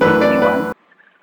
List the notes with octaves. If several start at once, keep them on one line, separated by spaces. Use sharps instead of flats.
F#2 E3 A3 D4 B4
D5
B4